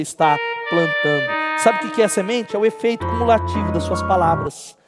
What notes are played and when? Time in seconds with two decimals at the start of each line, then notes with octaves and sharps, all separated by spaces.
0.20 A#4
0.65 D5
1.27 D#4
2.50 A4
3.00 F2 A#3 E4 C5 B5
3.54 G#3 C#4 D#4 F4 B4
3.92 C#6 F6
4.23 D#1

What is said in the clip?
está plantando. Sabe o que é a semente? É o efeito cumulativo das suas palavras